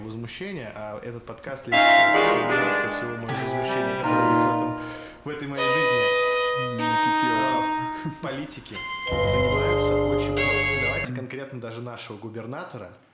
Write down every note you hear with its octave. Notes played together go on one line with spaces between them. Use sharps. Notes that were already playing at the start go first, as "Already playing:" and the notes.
C#4 D#4 F4 E5 F5
D#3 E3 G3 G#3 F4 F#4
G2 G#3 D4
C3 G4 G#5 B5
G3
A#2 D#4 F4 B4 A#5
B4 D#5
D#4
C6
G1 B4 D#5 G7
D4 G#4
C#5 C7